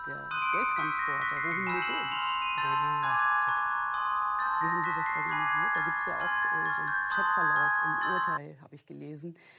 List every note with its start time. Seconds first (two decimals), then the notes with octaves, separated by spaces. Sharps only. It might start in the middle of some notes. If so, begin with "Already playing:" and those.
Already playing: B5 E6 G6
0.31 C6 D#6 F#6 D#7
0.42 D7
0.53 C#7
0.76 C#6 E6 G6 B6
0.99 A#6
1.22 C#6 F#6 B6
1.37 C7
1.52 C#7
1.67 G#5 B5 E6 G6 E7
1.82 F#7
1.97 F#7
2.12 C6 F6 F7
2.27 F7
2.42 D#7
2.58 A5 C6 E6 G6 A6
3.03 G#5 B5 D6 F#6 G#6
3.48 A#5 C#6 F#6
3.94 G#5 C6 D#6
4.39 A5 C6 E6 G6 A6
4.61 A#6
4.84 A5 C#6 F#6 B6
5.06 C7
5.29 G#5 B5 D6 F#6 G#6
5.52 G#6
5.75 C#6 F6 A6
6.20 G#5 C6 F6 G#6
6.43 A6
6.65 C#6 F6 A6
6.88 G6
7.11 A5 C6 D#6 F#6 G6
7.26 G#6
7.41 G#6
7.56 G#5 C#6 F6
8.01 C6 E6 G6 A6
8.17 A6